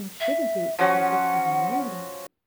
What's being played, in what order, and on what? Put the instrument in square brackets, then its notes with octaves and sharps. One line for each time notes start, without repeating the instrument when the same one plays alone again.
[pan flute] E5
[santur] F3 C#4 F#4 [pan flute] F#5